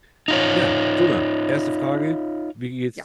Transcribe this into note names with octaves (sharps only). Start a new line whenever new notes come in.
D#4 F4 C#5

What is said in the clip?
Ja, Jonah, erste Frage. Wie geht's Ja.